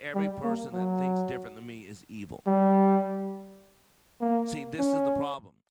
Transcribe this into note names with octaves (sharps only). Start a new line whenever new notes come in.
G3
A#3
F#3
G3
A#3
C#4